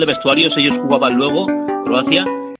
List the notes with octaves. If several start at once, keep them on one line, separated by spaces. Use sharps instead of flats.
E5
D4
E5
B3
B3
F#4
D4
D4
G4
C#4
C#4
B4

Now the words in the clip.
de vestuarios ellos jugaban luego Croacia